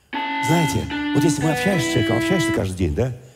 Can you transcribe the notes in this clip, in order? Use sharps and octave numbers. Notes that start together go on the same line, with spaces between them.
C#4 A5
D4
B3
E4